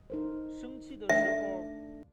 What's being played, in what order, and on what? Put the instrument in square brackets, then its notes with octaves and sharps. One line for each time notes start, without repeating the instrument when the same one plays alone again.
[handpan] D#4 A#4 C5
[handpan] A3 D4 [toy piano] E5